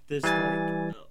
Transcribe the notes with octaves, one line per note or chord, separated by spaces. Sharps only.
E3 G3 G#5 A6